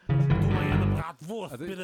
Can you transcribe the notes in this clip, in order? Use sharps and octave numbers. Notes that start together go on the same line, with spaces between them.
C#3 E3
G1 E3
G2 D3 D#3
G1 D#3